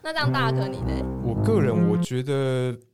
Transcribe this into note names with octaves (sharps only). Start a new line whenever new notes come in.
C3
C2
G#1
F3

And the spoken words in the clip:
那这样大可你嘞？我个人我觉得